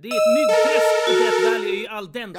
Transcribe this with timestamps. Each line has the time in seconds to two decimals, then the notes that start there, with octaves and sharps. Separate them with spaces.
0.11 D#5 E6
0.49 A4 A#4
1.07 F#4